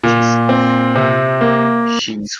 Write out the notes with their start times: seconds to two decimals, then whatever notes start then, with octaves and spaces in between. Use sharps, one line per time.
0.03 A#2
0.49 C4
0.96 C3
1.41 A#3